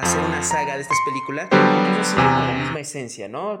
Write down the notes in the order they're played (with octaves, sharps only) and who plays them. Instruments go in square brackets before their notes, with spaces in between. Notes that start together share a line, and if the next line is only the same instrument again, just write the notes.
[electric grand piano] F2 F3
A#5
C6 C#7
D3 F#3 G3 B3 G4 C5
E2 C3 G#5 A#5